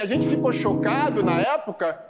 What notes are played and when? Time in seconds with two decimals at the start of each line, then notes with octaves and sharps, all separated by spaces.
0.14 C#3 E3 B3 D#4
0.67 C#3 E3 B3 D#4
1.22 C#3 E3 B3 F#4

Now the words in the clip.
a gente ficou chocado na época,